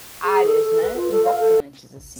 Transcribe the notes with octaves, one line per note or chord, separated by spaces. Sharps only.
G#4
A4
A4
B4
F4
A4
F5
A4